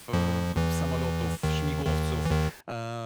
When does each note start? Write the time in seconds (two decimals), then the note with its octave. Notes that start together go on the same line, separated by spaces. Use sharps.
0.13 F2 F3
0.56 E2 E3
1.43 D#2 D#3
1.86 D#2 D#3
2.26 E3
2.31 D#2 D#3